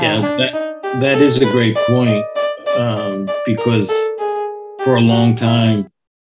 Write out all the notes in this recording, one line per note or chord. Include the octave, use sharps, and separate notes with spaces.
D4
D#4
G4
A4
B4
D5
D#5
D5
D5
D5
D5
A#4
A4
G#4
G4
F#4
E4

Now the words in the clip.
Yeah, that that is a great point um, because for a long time